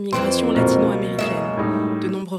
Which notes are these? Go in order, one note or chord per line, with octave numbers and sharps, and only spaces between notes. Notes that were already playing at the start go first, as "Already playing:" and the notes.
F2 E3 C4 C6
C#2 B2 A#3
F#2 G#3 E5
A2 G3 D#4